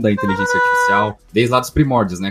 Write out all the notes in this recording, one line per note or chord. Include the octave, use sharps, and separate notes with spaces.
C5
A#4
B4
B4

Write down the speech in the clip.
da inteligência artificial, desde lá dos primórdios, né?